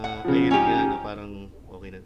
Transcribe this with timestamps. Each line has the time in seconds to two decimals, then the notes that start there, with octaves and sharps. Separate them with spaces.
0.04 F#5
0.25 C#3 F3
0.51 C#4 D#4 G4